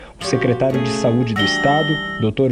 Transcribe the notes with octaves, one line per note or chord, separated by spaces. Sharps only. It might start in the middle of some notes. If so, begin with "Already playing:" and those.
F3 F#4 G4 C#5
C#3 A3 C#4 G#4
E3 G3 D4 F#4 E6 A#6 G7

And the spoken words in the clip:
O secretário de Saúde do Estado, Dr.